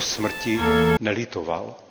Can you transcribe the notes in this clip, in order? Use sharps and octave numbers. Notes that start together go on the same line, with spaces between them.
A5
E2 A#3 A4 G#6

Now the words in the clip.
smrti nelitoval.